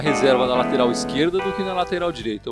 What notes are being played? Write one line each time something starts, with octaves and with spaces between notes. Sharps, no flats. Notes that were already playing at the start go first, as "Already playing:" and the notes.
G#3 A#3 D4 F#4 A4 D#5
E3 G#3 A3 B3 C#4
G4 B4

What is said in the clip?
reserva na lateral esquerda do que na lateral direita.